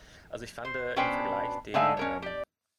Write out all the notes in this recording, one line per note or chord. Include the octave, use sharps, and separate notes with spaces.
C5
B2 C#4 D4 B4 C5 G5
D3 A3 D#4 E5 F5 G#5
C#4 A#4 C#5
G4 D5